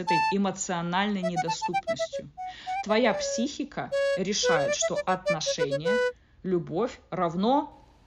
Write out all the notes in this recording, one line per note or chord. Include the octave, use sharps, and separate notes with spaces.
A5
E5
F#5
A5
A5
G5
E5
E5
C#5
F#5
F#5
G5
E5
C#5
D5
C#5
C#5
B4
C#5
D5
E5
D5
C#5
D5
C#5
B4
C#5
B4